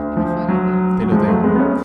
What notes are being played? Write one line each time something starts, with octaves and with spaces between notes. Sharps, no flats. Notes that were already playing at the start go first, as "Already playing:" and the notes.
Already playing: D2 D3
F3
F#3
F#3
F3 G#3
F#3 A3
G#3 B3
B3
A3 C#4